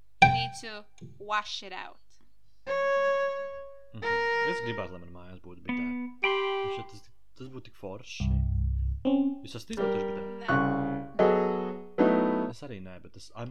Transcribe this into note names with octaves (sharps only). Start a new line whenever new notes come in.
G5
C#5
A#4
B3
G4 G5 B5 C6
C2 G2
C4 C#4
G3 G4 A#4
C2 C#3 C#6 F#6
F#3 B3 F#4 G#4 A4 D#5
F#3 A3 B3 D#4 E4